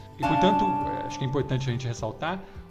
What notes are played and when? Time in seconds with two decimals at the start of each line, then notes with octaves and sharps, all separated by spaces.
0.23 C#4 D4 F5 A5